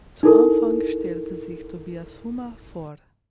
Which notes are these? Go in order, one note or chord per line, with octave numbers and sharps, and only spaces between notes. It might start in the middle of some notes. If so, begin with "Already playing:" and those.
D#4 E4 A4 A#4